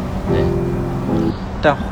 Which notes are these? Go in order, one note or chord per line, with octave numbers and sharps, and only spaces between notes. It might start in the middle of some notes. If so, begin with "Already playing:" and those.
Already playing: F#1 E2 B2 F#3
G1 F2 C3 F3
A2 E3 G#3 C4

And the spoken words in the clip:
对。但